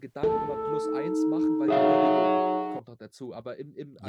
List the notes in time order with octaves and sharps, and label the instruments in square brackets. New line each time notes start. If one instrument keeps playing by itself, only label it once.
[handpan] A4
[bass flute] D#4
[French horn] F#3 [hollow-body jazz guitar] G#4 E5 F5